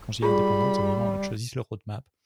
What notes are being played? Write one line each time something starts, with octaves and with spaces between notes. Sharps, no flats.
G3 F4 G#4 B5